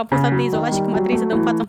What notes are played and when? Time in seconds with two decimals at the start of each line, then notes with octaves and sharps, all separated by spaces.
0.12 C#3
0.32 F#3
0.53 D#3
0.72 G3
0.93 F#3
1.12 A3
1.32 E3